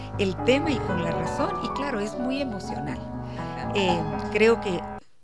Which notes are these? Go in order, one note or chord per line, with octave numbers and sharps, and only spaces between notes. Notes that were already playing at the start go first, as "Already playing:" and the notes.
Already playing: G#1
G#1
D3 G#4
G#4
E1 G#4
A4
D2 B4
D5
F#3 F#5
A5
E3 D6
D6
C#2 D6
C#6
B5
D3 F#5
E5
F#3 D5
F#5
E5
E1 F#5
F#5
D2 F#5
G#5
F#5
B1
B2
E3
A1
A5
C#2 G#5
C#2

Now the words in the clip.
el tema y con la razón, y claro, es muy emocional. Eh, creo que